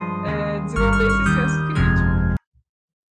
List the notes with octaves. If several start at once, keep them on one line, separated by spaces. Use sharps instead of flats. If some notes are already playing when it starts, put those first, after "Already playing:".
Already playing: G2 F3 G#3 C6 D#6
D#2 C#3 G#3
G#1 G2 G3 C#6 F6
C#6 F6
C#6 F6
D#2 D#3 G3 D#6 G6
G1 F2 C3 F3 G#3 F6 G#6